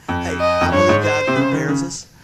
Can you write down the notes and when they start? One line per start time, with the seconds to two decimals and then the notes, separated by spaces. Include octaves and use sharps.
0.09 F2
0.41 D#5
0.61 F2
0.72 G2 C#5
0.89 G#2
1.04 C5
1.28 C3
1.36 C#3
1.52 D#3
1.68 C#3